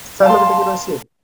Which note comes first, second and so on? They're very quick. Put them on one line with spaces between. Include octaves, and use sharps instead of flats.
F5 A5 C6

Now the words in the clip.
¿sabes lo que te quiero decir?